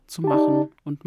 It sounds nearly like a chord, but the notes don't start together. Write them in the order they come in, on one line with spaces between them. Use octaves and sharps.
G4 A5 D5 D#4